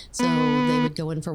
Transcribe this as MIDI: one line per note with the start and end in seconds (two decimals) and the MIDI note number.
0.19 0.87 59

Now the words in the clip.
So they would go in for